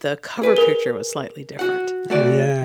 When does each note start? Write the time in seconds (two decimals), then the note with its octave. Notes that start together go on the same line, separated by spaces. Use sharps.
0.42 G#4 B4
0.57 A#4 G7
1.59 F#4 F#5
2.10 A3 F#4 D5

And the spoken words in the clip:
the cover picture was slightly different. Uh, yeah,